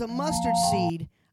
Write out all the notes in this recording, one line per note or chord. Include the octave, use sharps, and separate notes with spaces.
F3
A#3 F5 A5
A#3 F5 A5
A2 G5 A#5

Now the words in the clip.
a mustard seed,